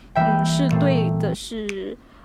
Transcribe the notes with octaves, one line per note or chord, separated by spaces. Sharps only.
E3 G3 A#3 E5 G5
A#2 A3 C4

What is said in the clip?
嗯，是对的是